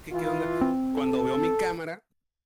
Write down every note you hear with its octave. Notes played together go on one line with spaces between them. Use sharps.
E3 F4
C4
A4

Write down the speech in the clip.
¿Qué, qué onda? Cuando veo mi cámara,